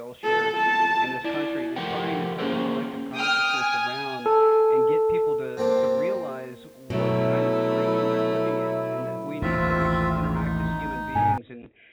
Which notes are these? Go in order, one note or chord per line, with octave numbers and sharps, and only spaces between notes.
A4
A5
E4 D5
F3 A3 G4 A#4 F#5 G5
A#3 C#4 G#4 A#4 C5 G5
G5 D#6 F6
G#5
A4
F3 A#3 C4 D4 G4
B2 F#3 A3 E4
A1 D#2 C4 F4 E5
D#4
G#2 B2 G#5